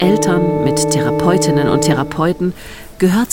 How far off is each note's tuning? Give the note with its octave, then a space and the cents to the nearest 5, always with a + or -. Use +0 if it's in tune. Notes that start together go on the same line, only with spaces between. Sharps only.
D#3 +0 D4 +0 A4 +0